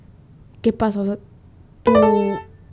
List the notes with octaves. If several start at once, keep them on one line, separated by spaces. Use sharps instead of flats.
B4
D5
A4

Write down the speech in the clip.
¿qué pasa? O sea, tú